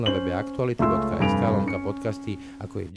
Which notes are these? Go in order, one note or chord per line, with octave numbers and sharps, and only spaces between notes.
C#4 C5 F#7
C#2 A3 C#4 E5 C6 E6
F1 G2 G#5 B5 D7 F7
C#4 C#7